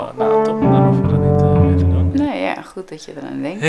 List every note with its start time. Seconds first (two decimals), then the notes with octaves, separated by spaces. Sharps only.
0.19 D3 A3 A4
0.62 G#2 C3 F#3 G3 C#4
1.03 F#1 D3
1.59 F2 C#4